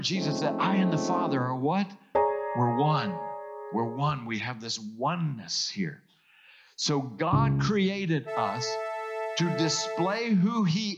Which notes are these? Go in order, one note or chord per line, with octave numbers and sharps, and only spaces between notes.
F3 G#3 A3 C4 C#4 D#4
G#4 C#5 D5 G#5 A#5
C#2
A4 E5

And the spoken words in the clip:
Jesus said, I and the Father are what? We're one. We're one. We have this oneness here. So God created us to display who He